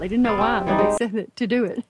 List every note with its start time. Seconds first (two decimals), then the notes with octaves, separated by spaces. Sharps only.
0.25 B3 D5 F5
0.38 C4 G4
0.67 E3 G3 D4 D#4
0.78 G#3 G4